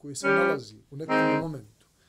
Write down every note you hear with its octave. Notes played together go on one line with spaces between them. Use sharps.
G3 C#4 G4
D#3 G#3 C4 D#4